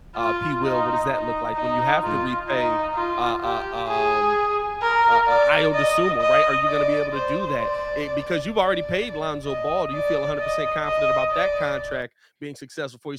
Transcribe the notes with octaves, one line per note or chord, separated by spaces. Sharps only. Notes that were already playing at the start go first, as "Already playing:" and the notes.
F4
D#4
D#4
D#4
F4
D#4
F4
G4
G#4
A#4
D5
D#5
D#5
D5
C5
D5
D5
D#5
D5
D#5
D#5
D5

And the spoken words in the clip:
uh P Will, what does that look like? When you have to Mm. repay uh uh um uh, uh Ayo Dosunmu, right? Are you going to be able to do that? It- because you've already paid Lonzo Ball. Do you feel 100% confident about that contract being successful for you?